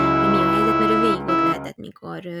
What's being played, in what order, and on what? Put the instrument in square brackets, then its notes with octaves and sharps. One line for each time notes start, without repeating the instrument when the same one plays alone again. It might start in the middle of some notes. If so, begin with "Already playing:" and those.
Already playing: [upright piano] C#2 C#3 F#3 C#4 [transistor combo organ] E4
[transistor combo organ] E4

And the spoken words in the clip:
hogy mi a helyzet, mert ő végig ott lehetett, mikor